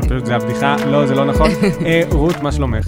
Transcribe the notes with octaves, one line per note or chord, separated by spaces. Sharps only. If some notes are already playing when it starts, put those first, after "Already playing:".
A3 B4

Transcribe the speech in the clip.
פשוט זה הבדיחה. לא, זה לא נכון. אה, רות, מה שלומך?